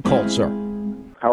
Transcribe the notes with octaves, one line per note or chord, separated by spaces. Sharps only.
G#3 C4 E4 G#4 F5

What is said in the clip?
called, sir. How